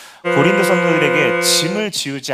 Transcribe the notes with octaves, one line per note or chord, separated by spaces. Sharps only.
F3 B4